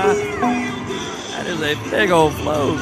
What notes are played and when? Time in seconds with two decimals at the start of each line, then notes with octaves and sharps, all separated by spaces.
0.04 G#4
0.42 B3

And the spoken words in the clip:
is a big old float.